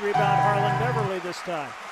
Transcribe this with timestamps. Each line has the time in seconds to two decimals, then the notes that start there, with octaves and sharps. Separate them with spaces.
0.14 C2 D#3 G4 F#5 G5 B5 G#6